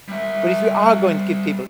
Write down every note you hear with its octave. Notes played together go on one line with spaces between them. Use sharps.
G3 E5